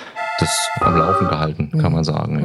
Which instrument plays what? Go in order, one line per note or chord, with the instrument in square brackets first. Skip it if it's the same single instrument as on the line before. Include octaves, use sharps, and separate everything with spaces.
[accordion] E5 F5 A5
[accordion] C#4 G4 [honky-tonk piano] D#6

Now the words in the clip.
das am Laufen gehalten, kann man sagen.